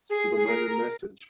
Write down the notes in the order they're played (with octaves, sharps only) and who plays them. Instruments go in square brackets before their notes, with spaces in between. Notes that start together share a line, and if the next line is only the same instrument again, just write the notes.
[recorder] G#4
G#4
A#4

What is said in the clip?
über meine Message.